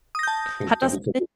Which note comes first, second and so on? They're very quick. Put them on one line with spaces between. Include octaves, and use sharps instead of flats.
D#6 A#6 G6 A5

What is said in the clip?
Hat das